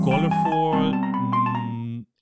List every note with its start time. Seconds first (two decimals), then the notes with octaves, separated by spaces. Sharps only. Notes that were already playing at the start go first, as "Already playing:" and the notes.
Already playing: G2 E3 G3 C4 F4
0.11 G5
0.31 G#5
0.45 A5
0.52 G#5
0.72 B2 G3 C4 A5
0.93 A5
1.03 A#5
1.14 B5
1.33 C6
1.46 A5
1.55 A#5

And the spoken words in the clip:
Colorful mm,